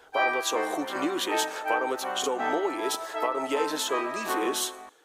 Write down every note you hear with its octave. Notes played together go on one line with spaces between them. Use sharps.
E4 G4 D#5 G5
A3 D#4 F#4 A4 C5
G3 C4 F#4
D#4 A4 D#5 G5
D#4 A4 E5 G5
G3 C4 F#4 C5 F#5
G3 D#4 A4 E5 G5
E4 A4 E5
D#4 A4 E5
A3 C4 D#4 A4
E4 G4 D#5
A3 C4 F#4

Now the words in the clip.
Waarom dat zo goed nieuws is, waarom het zo mooi is, waarom Jezus zo lief is,